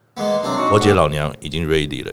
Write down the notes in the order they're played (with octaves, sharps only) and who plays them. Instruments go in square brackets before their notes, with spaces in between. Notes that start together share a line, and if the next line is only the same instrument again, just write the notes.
[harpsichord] G#3 A#3 B3
[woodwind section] F#2 C3 F#3 [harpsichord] C4 D4
[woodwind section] D#4 F#4 C#6
[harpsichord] D2 D5 [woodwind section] F#4 A4 B4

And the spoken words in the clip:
活结老娘已经 ready 了？